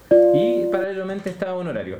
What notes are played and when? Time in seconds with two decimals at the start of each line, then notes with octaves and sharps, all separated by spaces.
0.11 F4 D5